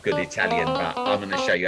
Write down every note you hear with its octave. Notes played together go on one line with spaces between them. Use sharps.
D4
A3
A#3
B3
C4
C#4
B3
C4
C#4
C4